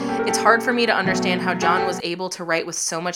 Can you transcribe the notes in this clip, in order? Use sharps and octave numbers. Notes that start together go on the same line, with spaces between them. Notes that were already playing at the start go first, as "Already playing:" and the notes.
Already playing: B2 G3 A#3 C#4
G4 A4
A#4
G4 A4
B2 F#3 A3
F#4 G#4
G4 A4